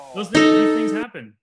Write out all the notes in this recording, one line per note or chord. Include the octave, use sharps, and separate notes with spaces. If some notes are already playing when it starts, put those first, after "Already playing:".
D#4 A4